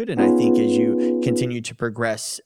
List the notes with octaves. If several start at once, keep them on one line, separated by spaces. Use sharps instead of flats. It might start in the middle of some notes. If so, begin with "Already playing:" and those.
B3 C#4 D#4 F4 G#4 B4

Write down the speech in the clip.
it. And I think as you continue to progress